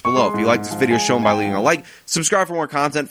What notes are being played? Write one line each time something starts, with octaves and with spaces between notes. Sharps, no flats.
C#6
G#3 C6
G#2
G#2
F3
G#3 G#5
G#2
G#5
G#2 G5
F3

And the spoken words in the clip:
below. If you like this video, show them by leaving a like, subscribe for more content,